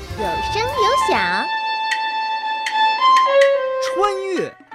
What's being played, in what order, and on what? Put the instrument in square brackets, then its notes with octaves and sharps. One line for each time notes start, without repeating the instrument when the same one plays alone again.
[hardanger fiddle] A5
C6
A5
A5
A5
C6
C#5
C5